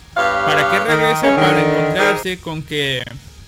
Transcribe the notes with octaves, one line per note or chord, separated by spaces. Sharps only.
G2 B3 G4 C#5 F5
D#3
C#3 E3 C#4
D3 D#3
D#3 C4 G4 G#4 A#4